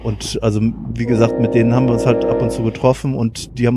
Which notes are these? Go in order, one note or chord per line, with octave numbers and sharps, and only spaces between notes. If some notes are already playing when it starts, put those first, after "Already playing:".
G2 A#2 D#3 C4 A#4